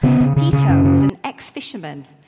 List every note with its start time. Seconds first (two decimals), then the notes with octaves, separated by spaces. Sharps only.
0.03 C#3 B3
0.20 C#3
0.36 C#3
0.53 C#3
0.68 F#2 C#4
0.85 C#3